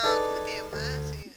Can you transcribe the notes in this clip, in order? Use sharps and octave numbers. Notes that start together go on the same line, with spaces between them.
D4 D#4 G#4 A4 B4 D5
D2